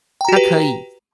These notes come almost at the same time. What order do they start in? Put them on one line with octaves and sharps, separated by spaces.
G5 A#5 F#4 G4 B4